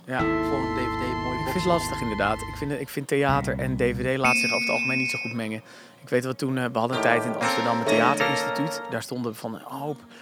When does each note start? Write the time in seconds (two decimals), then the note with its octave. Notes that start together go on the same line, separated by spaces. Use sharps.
0.19 G#1 D#2 G#2 E4 A4 E5 A5 C6
3.29 C2 A#2
4.25 A#3 C#7 D#7 E7
6.93 A2 D#3 G4
7.41 A#3 C4 C#4 A4 A#4
7.86 D3 A3 C#4 C#5 A#6
8.20 A#3 A4 A#5 F6 A#6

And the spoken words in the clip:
Ja. Voor een DVD, mooi Ik boxje vind het lastig inderdaad. Ik vind, ik vind theater en dvd laat zich over het algemeen niet zo goed mengen. Ik weet wat toen, eh, we hadden een tijd in het Amsterdam een theaterinstituut. Daar stonden van een hoop,